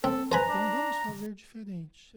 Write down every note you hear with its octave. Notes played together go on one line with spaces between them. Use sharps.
C4 A4
B4 C5 G#5 A#5 B5
D4